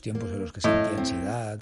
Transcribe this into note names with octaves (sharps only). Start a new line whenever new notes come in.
A#3
A2 D#5 F5
C4